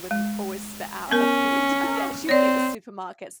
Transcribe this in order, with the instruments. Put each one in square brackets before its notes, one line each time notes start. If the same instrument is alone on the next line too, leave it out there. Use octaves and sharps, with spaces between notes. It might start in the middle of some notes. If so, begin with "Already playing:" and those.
[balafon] G#3
[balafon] B3 A#4 [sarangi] C#4
[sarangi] C4 [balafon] C#5 D5